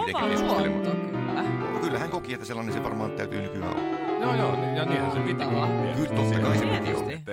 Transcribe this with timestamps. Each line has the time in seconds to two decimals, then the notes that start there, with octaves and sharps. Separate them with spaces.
0.20 G#3 B3 C#4
0.36 D4 E4
0.51 G3
0.82 F3
1.13 B2 D#4 F4
1.28 E4 F#4
1.44 B2 F4 G4
1.60 G4 A4
1.75 F#4 G#4
1.91 F4 G4
2.68 C#3 F4 G4
2.99 D3
3.31 D3
3.62 D#4 F4
3.77 E4 F#4
3.92 E4 F#4
4.08 F#4 G#4
4.24 C3 G4 A4
4.39 F#4 G#4
4.55 C3
4.86 C#3
5.16 B2 F4 G4
5.48 A#2 F#4 G#4
5.63 F#4 G#4
5.78 C4 D4
6.10 A2
6.41 G#2 C4 D4
6.56 C#4 D#4
6.71 F4 G4
6.87 F#4 G#4